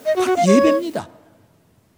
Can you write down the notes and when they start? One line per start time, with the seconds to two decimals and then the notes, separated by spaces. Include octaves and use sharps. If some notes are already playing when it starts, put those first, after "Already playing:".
0.06 D#5
0.16 F#4
0.26 F#4
0.36 F5
0.47 C#5